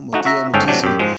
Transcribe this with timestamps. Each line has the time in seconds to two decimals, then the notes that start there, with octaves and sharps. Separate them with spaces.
0.13 A3 D#4 F#4
0.25 F#4 E5 A#5
0.54 G1 G#2 C#4 A4 G5
0.68 A2 C3 F#3 D4
0.84 F#2 G4
0.99 G#2 F3 G#3